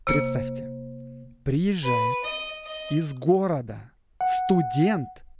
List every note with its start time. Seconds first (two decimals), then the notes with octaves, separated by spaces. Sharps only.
0.07 C3 A#3
1.83 B4
2.24 D#5
2.65 D#5
4.21 F#5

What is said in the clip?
представьте, приезжает из города студент